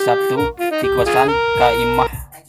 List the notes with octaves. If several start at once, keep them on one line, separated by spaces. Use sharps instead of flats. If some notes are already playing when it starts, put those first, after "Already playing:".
Already playing: G4
A#4
F4
D#4
G4
F4 G#4
A#4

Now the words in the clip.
Sabtu tikosan ka imah